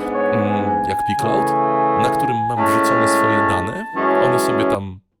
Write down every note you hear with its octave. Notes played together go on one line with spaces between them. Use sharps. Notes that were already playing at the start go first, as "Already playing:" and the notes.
Already playing: G#2 G#3 B3 D4
C#5
G#5
C#3 E3 A3
A2 G#3 C#4 A5
F#2 E3 G#3 C#4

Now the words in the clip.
mm, jak pCloud, na którym mam wrzucone swoje dane, one sobie tam